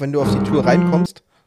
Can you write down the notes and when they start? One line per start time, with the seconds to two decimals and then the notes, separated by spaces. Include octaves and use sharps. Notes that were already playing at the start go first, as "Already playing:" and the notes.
0.19 C2 G#2
0.62 F3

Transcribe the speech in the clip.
wenn du auf die Tour reinkommst,